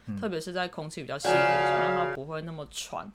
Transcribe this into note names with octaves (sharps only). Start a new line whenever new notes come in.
C#3 F3 F#3 F#4 D5 F5 G#5